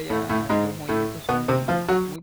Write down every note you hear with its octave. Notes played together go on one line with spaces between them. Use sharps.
A2 A3
A2 A3
G#2 G#3
A2 A3
B2 B3
C3 C4
F3 F4
F#3 F#4